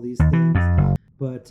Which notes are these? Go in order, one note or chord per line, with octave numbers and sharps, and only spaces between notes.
D#2
E3
F2
F#1